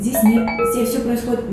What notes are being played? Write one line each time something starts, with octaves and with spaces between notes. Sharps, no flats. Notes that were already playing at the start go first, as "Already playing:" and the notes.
E5
G#5
B4
G#5
A#4